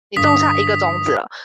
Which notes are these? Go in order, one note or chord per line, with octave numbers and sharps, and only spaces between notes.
G2 D3 D#6 B6